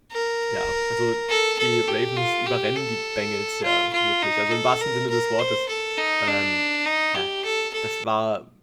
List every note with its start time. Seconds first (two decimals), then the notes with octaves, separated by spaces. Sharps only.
0.12 A#4
1.29 A4
1.58 A4
1.88 G4
2.17 F4
2.46 G4
2.76 A4
3.64 F4
3.93 F4
4.22 D#4
4.51 A4
4.81 A#4
5.10 A#4
5.39 C5
5.69 A4
5.98 D#4
6.27 D4
6.85 D#4
7.15 G4
7.44 A4
7.73 A4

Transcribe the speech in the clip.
Ja, also die Ravens überrennen die Bengals ja wirklich. Also im wahrsten Sinne des Wortes. Ähm, ja, das war,